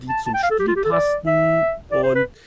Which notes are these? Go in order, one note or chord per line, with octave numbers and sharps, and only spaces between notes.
A5
A5
G5
F5
A4
G4
F4
G4
A4
D5
E5
D5
C5
B4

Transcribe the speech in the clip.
die zum Spiel passten. Und